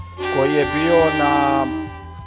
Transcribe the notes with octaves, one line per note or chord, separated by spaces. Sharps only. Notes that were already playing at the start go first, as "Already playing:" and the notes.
D4 F#4 G4
D#4